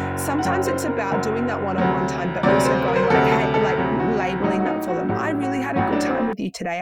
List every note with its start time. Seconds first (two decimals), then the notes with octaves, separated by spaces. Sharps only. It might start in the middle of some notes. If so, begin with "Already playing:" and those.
Already playing: F#1 F#2 F#3
0.39 F#5
0.44 F#1 F#2 F#3 G5
0.66 C5
0.88 A#4
1.12 F#1 F#2 F#3
1.78 D2 C3 F#3
2.43 D2 C3 F#3 D5
2.65 C5
2.88 A#4
2.96 C5
3.03 A#4
3.10 D2 C3 F#3 A4
3.32 A4
3.54 A4
3.77 D2 C3 F#3 G4
3.99 F#4
4.21 F#4
4.43 A1 A2 F#3 D#4
4.60 F#4
4.66 D#4
4.88 F#4
5.09 A1 A2 F#3 G4
5.42 F#4
5.76 A1 A2 F#3 F#4
5.93 D4
6.09 C4